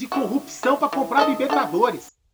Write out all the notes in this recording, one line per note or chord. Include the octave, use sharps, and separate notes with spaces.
D3 E4 F#4
A3
E3
D#3 A4 D#5
D4 A4 F#5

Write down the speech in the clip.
de corrupção para comprar Libertadores.